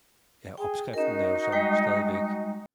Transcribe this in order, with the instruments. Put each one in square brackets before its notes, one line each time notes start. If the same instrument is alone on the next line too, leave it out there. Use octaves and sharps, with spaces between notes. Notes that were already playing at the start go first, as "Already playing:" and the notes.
[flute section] G#4 [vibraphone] G5
[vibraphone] C#4 A#4 [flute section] D#4 F#4 D#5
[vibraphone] G3 G#3 G5